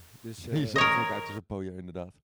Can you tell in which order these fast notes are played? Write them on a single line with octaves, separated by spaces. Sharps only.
D#5 C#5 A#4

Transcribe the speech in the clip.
Dus, je eh, zag er ook uit als een pooier, inderdaad.